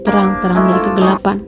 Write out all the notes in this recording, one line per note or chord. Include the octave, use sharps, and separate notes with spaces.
A#3 D4 D6
G#3 A3 E4
F4 A4 D5
G#3 D#4 G#4 C#5